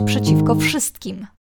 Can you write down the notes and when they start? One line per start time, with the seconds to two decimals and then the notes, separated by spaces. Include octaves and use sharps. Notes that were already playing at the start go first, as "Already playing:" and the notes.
Already playing: G#2
0.26 D#3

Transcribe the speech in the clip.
przeciwko wszystkim.